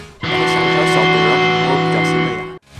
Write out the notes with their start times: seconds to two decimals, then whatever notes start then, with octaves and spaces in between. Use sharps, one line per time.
0.24 E3 D4 F#4 C6